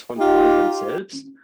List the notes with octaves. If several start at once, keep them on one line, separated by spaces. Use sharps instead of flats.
D#4 F4 G4